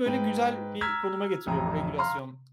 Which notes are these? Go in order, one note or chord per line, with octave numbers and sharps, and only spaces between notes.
G#2 B4 G5
A#5 E6 F6 G#6 B6
A1 F2 A#5
F5 A#5 C6 F6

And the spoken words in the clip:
böyle güzel bir konuma getiriyor bu regülasyon